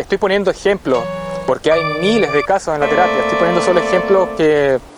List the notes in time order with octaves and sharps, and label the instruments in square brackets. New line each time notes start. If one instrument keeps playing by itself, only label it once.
[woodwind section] E3 F#3 [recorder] C#5
[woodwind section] D#3 [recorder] D5 [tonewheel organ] D6
[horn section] A3 A#3 C4 D5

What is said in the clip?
Estoy poniendo ejemplos, porque hay miles de casos en la terapia, estoy poniendo solo ejemplos que,